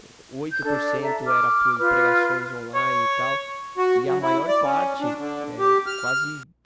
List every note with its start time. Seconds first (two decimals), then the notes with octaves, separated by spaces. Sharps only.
0.49 G6
0.63 D4 A4
1.02 A4 E5 A#5
1.26 D6 F6
1.79 F4 B4 F6
2.74 C#5
3.78 F#4
4.06 F#3
4.22 E4
4.48 D5
4.64 C#4
5.01 D4
5.18 D3
5.59 G4
5.86 F6